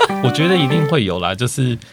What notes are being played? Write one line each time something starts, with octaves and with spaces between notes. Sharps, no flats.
G3 G4
D4 F#4
C4
F#4
C4
G4
G3 A4